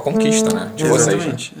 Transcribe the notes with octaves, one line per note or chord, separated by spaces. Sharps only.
A3
D#3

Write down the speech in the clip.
conquista, né? De vocês. né? Exatamente.